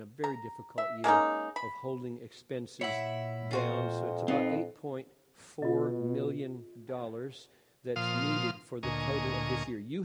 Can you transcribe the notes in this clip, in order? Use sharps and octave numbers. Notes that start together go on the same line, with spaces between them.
A#5
E5
G#3 A#3 C#4 D#4
B5
A#2 E4 C#5 E5 F#5
F2 F4 F#4 C5
B3 C4 D#4 F4
B2 F4 D#5
A#2 F3 F5 C6 D#6 F6
D2 A#2 D#5 G#5 A#5 C#6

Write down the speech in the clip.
a very difficult year of holding expenses down. So it's about $8.4 million that's needed for the total of this year. You